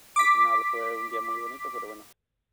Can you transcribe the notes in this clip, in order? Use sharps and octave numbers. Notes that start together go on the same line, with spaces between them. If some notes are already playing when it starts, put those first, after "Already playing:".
D6 B6